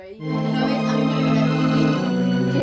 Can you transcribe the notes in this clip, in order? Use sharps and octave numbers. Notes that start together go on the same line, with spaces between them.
D#3 A3 C4 C6
D#6
E6
F#6
C3 F#3 B3 F#6